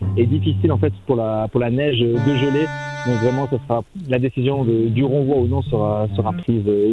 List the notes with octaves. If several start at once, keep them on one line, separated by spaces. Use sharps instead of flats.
G2 F#3 C4
C#3 D4
C3
G#3
D3
C4
F#2
D3
G#2
G2
F3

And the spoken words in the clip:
et difficile en fait pour la, pour la neige de geler. Donc vraiment, ça sera la décision de, du renvoi ou non sera, sera prise euh,